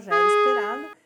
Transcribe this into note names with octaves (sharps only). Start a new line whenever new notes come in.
G#4